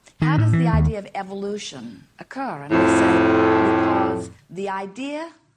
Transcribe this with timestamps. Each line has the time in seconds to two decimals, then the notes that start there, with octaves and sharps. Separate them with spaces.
0.22 D#3
0.38 A2
0.53 E3
0.73 D#2
2.71 F2 A2